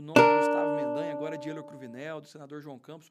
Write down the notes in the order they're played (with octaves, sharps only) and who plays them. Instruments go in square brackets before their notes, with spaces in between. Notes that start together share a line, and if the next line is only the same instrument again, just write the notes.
[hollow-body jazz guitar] D4 A#4